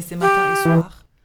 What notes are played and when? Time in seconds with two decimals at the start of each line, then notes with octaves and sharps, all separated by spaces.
0.22 G4
0.65 E3